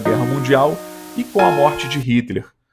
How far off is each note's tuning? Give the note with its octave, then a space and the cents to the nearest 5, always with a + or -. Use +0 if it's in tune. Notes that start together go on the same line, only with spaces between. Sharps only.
F#3 -35 D#4 -15
F4 +0 A4 +35 G#5 +15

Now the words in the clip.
Guerra Mundial e com a morte de Hitler.